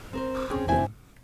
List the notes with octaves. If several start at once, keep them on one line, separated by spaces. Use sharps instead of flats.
C4 A#4 C5
C4 C#4 G#4
C3 C4 D4 E4 G#5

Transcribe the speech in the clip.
pff, bon.